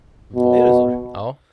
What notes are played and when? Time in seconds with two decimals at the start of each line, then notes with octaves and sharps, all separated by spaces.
0.36 B2